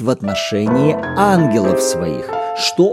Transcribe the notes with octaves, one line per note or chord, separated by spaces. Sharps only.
D5 E5
F#1 A3 B3 B4
F1 G#6
A3 E4 A6
C4 D#4 G4 G#4 C5
A4 F5